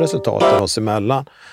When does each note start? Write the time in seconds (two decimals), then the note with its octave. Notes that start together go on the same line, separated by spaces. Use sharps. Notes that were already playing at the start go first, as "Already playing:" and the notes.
Already playing: G4 D5 A#5
0.40 G3 A#3 F4 C5 E5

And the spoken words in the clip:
resultaten oss emellan